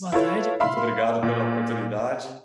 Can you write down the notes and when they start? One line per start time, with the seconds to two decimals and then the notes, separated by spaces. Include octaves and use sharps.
0.12 E4 F4 A4 B4 C#5
0.60 E5 F5 B5 C6
1.23 A#2